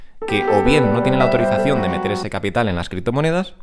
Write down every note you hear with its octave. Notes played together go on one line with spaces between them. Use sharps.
A4
B3 G4
A4
B2 B4
D5
G3 C5
E5
G3 C5
A4
F#3 F#4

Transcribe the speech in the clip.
que o bien no tienen la autorización de meter ese capital en las criptomonedas,